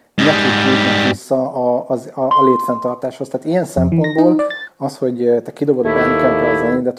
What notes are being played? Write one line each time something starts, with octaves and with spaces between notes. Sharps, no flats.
G#2 G3
C6
F2
E3
A#6
D#4
D5
A6
D#2 A3 A#3 E4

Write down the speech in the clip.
nekik jutnak vissza a, a, a létfenntartáshoz. Tehát ilyen szempontból az, hogy te kidobod Bandcampra a zenédet,